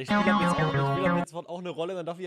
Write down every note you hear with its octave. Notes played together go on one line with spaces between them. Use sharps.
G#3 C#4
G#3
F3
D#3
C#3
F3